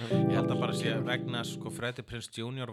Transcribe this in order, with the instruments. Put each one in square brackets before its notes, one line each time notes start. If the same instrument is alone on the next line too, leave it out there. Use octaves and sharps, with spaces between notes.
[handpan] A#2 C#3 E3 G3 G4 D5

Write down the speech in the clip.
Ég held að bara sé vegna sko Freddy Prince Jr.